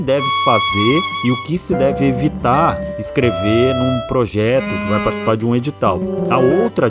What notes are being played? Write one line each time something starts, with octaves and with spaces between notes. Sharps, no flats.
C#6
D2 F#3 G3 B4 F5
D5 A#6
F#2 E5
G#3 G#4
F#3
G3
F3
C#5
F#4